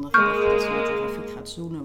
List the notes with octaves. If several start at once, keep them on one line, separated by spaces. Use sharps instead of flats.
G#3 A#3 C#6 F6 G6